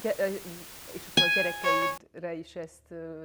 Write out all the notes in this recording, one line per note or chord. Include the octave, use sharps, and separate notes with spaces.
G#5
C#5